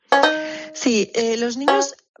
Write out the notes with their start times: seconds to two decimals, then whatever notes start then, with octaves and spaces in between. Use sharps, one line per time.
0.12 C#4
0.23 D#4
1.68 C#4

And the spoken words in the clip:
Sí, eh, los niños,